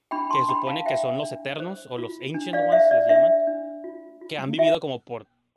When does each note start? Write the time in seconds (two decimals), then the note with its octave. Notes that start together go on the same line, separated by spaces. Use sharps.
0.11 D4 G5 B5
0.30 A5 C6
0.49 D4 G5 B5
0.67 F5 A5
0.86 C5 E5 G5
1.23 D4
1.60 C5
1.98 F4
2.34 D4
2.53 D5 F5
2.72 C5 E5
2.91 D5
3.09 D4 E5
3.47 D4
3.84 F4
4.21 F4
4.58 F4 E5 G5